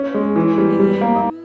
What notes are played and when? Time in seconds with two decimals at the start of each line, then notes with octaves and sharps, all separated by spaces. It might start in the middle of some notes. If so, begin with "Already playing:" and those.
Already playing: C#4
0.14 G#3
0.36 E3
0.58 G3
0.80 G3
1.01 A#3